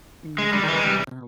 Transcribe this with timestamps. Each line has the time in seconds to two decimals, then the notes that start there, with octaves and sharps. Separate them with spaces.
0.38 G#3
0.53 G3
0.63 D#3
0.68 E3
0.76 G#3
0.84 G3